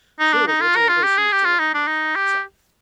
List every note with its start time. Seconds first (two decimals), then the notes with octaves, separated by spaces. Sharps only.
0.19 D#4
0.33 D4
0.48 D#4
0.61 F4
0.76 A#4
0.89 F4
1.03 G4
1.18 G#4
1.32 G4
1.45 F4
1.59 D#4
1.74 D4
1.87 D#4
2.16 G4